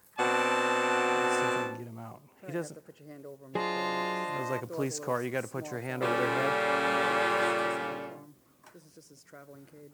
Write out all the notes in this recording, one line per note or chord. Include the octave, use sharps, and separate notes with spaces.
B2 C4 D4 F#4 A5
F#3 D4 F4 G#4 C5 D#5
A#2 C#3 G3 C#4 F4 A4